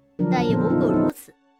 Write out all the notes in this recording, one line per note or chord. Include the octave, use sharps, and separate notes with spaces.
D3 F3 F#3 D4 A#4
E3 A#4
A#2 F3 B3 C4 A4 C5
B3 C#4 D#4 F4
E4 A4
G3 B3 D#4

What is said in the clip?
但也不过如此。